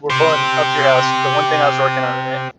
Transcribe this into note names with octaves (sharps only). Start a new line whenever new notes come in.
G4 C5